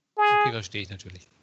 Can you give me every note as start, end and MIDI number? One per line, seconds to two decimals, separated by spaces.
0.18 0.47 68